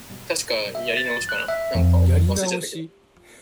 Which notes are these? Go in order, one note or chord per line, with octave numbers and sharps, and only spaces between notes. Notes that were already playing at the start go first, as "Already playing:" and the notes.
E5
A6
F#6
E5
F2